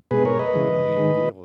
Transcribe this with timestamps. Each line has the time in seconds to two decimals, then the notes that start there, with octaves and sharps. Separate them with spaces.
0.11 B2 G#3 G#4 B4
0.25 A#4 C#5
0.39 B4 D#5
0.53 C#3 E3 G#3
0.97 D#3 G#3